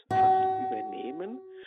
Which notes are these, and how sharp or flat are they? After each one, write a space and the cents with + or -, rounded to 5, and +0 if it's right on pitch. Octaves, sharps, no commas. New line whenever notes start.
F#4 +35